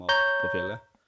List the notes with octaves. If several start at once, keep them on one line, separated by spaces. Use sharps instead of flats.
C#5 A#5 G6